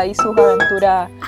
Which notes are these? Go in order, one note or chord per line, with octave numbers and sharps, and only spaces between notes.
E6
A#4
G#6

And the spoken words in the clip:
ahí sus aventuras